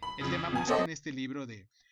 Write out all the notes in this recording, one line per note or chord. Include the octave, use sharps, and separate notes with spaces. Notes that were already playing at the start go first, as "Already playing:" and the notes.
B5
F2 C#3
B2 G#5
B3 C4 A4 C5 D5 D#5